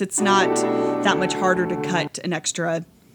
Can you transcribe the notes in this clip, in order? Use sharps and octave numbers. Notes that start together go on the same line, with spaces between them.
B2 D4 F#4
E4 G4
F#3 A3 F#4 A4
D4 F#4
B2 D4 F#4
F#3 A3
D2 F#4 A4
D3 A3
D2
D3 A3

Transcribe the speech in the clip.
It's not that much harder to cut an extra,